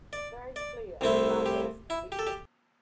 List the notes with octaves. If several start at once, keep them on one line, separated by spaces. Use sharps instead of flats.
D5
D5
C2 C3 A3 C4 E4
G4
E4
G4
A4
G4